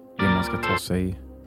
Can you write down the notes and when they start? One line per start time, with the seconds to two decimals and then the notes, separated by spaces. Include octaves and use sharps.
0.19 A#2 G3 A#4 D5
0.63 A4 C5